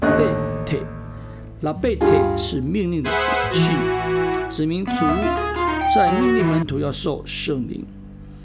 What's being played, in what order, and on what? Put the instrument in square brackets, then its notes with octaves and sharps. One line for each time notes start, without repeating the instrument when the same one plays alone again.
[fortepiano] D#2 D3 A3 D#5 F#6
G2 F4 G#4
[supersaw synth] G#4 B4 C5 E5 F#5
E3 F#4
[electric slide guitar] B3
E5
F4
G#4
F4
D#4
G5
F#3
F#4
E3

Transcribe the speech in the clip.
贝特，拉贝特是命令的语气，指明主在命令门徒要受圣灵。